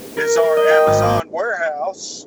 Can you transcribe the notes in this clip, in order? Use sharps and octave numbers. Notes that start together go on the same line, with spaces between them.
A#4
A#4
D#5
G5
G#1
A#3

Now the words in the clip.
is our Amazon warehouse.